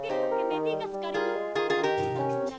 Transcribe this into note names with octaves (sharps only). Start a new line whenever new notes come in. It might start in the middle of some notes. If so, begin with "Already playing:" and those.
Already playing: C#3
C4 D#4 G4
A#4
D#3
G3
G3
F4 G#4 A#4
G#3
D#3 F4 G#4
F4 G#4
D#3
G4 A#4
D#3
C#4